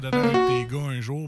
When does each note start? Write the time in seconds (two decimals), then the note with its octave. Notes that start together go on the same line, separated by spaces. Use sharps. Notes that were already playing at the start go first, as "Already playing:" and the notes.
0.13 B3
0.23 A#3
0.34 F#4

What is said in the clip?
donner à un de tes gars un jour.